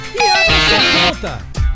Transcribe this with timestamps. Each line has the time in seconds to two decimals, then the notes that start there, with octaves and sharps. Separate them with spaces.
0.20 G#5
0.35 E5
0.50 D#3
0.67 G#2 G#3
0.79 C4 F4
0.96 F3 D#4